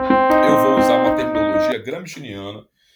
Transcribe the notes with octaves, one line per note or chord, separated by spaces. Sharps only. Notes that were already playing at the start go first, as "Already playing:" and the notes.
Already playing: C4
C4
D#4
C4
C4
D#4
D#4
D#4